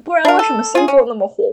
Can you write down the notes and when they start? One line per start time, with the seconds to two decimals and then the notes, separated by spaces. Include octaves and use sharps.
0.25 D4 A#4
0.39 A4
0.75 F4 G#4
0.88 C#4